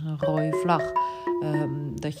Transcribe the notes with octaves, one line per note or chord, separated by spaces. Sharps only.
C#5
E5
F#4
E5
B5
F4
E4